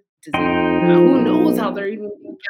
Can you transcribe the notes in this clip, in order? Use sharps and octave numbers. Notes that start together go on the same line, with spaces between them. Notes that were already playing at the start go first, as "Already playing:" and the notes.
F2 D#4 G5 C6
F3
B1